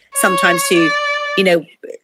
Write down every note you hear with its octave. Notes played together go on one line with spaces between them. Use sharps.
C#5
D5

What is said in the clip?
sometimes to, you know,